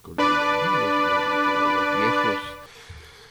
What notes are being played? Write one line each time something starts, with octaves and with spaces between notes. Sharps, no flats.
D4 B4 D5